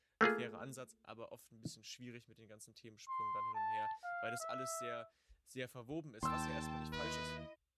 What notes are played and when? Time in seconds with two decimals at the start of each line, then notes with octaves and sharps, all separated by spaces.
0.21 A3 A#3 F4 G#4
3.09 C6
3.54 A5
4.04 F5
4.40 E5
6.23 D#2 G5 A5 C6 E6
6.93 E4 B4 D#5